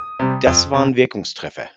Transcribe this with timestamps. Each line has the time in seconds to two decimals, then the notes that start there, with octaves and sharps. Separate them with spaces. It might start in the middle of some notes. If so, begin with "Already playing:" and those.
Already playing: D#6
0.19 C3 G3
0.46 F2
0.74 C3